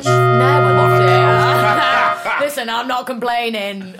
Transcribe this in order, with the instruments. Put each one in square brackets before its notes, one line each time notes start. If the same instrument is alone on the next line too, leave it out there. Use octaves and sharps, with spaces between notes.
[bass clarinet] B2 [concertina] D#5 F5